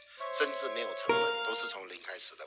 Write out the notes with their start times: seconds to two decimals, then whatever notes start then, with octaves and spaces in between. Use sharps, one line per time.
0.20 C5 C#5 E5 C#6
1.09 A#4 F5